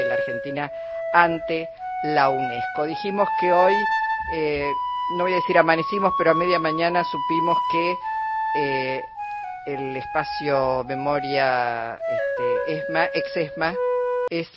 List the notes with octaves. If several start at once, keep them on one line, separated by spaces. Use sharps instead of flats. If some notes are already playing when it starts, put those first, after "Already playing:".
Already playing: C#5
E5
F#5
G#5
A5
B5
C#6
B5
A5
G#5
F#5
G#5
F#5
E5
C#5
B4
C#5
B4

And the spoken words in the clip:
de la Argentina ante la UNESCO. Dijimos que hoy, eh, no voy a decir amanecimos, pero a media mañana supimos que eh, el espacio memoria este, ESMA, ex-ESMA, es